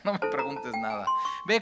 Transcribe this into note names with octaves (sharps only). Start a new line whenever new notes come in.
E4 A4 C5 A5
A#5
A5
G5
G#5
C6
C#6